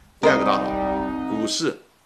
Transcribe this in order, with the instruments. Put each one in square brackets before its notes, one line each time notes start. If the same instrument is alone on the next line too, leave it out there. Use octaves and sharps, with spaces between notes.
[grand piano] C2 D#6 [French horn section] G3 [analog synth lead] D#4 [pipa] A#4 C5 D#5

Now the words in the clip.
第二个大道，股市